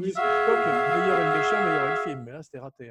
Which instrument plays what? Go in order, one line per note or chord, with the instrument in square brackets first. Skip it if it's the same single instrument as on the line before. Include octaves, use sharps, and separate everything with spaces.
[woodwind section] F#4 G#4 E5 F5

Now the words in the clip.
Oui, disait Hitchcock, meilleur est le méchant, meilleur est le film. Mais là, c'était raté.